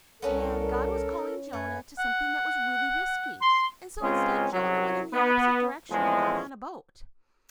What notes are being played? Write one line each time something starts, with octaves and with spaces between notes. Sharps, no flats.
C2 B3 C#4 F#4 A4 A#4
F#2 A3 B4 G#5
F#5
C6
C#2 G#3 C4 C#4 F4
C2 F#2 F#3
B3
E2 A2 F3 G#3